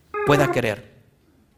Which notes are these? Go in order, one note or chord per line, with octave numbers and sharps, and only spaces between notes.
G#4
G4
F4